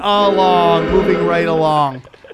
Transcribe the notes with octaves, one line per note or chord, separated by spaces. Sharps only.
E3 G#3 C4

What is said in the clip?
along, moving right along.